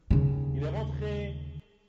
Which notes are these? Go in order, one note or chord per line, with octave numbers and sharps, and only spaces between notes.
D#2 C#3